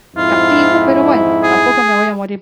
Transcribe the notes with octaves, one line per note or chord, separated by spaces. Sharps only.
F2 G#2 E4 F4
G#4